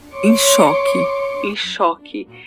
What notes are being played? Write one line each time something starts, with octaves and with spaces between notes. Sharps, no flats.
C#5 C6 D6 C#7